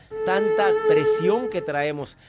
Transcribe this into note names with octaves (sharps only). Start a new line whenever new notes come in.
A4